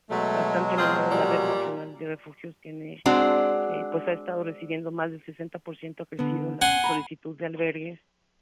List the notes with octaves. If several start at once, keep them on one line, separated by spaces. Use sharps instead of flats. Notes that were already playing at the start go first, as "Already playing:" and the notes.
B2 F#3 G#3 A3
C4 F4 G#4
A#2 G3
G#3 C4 D4 F#4
D3 B3
C#4 F#5 G#5 C6
A#5 B5